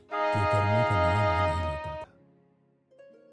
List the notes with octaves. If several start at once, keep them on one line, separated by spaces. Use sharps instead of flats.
D#4 G#4 D#5 F5